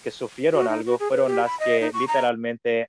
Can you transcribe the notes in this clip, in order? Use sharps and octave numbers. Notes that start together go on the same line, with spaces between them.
F#4
D#4
F#4
G#4
B4
G4
B5
D#5
D#4
C#6
A#5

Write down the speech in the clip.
que sufrieron algo fueron las que literalmente